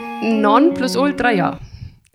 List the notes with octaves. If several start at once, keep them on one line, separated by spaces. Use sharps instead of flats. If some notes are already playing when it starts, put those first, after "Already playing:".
Already playing: A#3 G#5
C#4
F#3
C#4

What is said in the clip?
Non plus Ultra, ja.